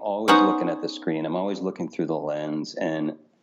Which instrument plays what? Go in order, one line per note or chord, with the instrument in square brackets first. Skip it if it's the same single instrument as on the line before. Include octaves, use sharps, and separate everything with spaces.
[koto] B3 C#4 D#4 C5 F#5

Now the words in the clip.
always looking at the screen. I'm always looking through the lens, and